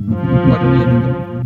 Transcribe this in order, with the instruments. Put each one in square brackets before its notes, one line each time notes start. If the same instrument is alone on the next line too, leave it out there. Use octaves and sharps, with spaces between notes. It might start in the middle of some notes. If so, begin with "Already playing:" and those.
[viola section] F3